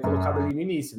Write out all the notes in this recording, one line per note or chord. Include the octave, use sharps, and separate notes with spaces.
F#2